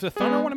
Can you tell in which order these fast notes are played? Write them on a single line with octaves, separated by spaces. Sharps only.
G#4 B3 G#3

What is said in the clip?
the Thunder want to